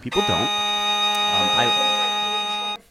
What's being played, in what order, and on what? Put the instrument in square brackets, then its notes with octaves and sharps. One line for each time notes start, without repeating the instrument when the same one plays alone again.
[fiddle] G#3 D#6